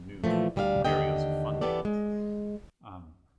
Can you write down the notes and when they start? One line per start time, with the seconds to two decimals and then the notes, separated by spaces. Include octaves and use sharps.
0.24 A#2 E3 F3 A3
0.56 D2 G3 D4 E5 F5
0.85 D#2 D3 G4 D#5 G5
1.61 E3 B3 G4 A4 D5
1.85 G#3